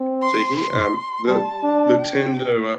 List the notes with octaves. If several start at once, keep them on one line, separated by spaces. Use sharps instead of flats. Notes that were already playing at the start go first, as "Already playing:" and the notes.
Already playing: C4
C6
C6
G3 A5
D4
G5